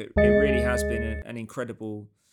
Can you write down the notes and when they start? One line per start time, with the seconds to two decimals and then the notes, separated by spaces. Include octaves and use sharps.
0.16 D2 G#3 G#4 D#5 A6 C#7